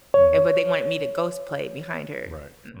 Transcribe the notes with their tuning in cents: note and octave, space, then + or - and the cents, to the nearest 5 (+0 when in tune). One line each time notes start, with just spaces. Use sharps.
C#5 +10